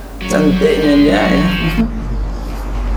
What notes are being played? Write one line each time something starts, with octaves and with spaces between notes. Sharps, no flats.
F#3
G3
G#3
F#3
F3